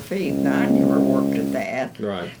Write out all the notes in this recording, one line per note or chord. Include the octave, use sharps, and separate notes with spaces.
C#2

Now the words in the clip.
feet? Now I never worked at that, Right.